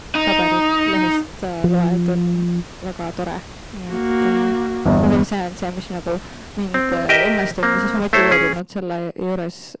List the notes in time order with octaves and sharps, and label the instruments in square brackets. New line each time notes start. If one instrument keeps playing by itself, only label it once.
[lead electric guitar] D#4
[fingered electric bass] F3
[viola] A#3 F#4
[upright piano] G1 E2
[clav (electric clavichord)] C4
G4 A#4 D#5 E5
A#3 C4
A3 E4 C5 C#5
C#4 G#4 C#5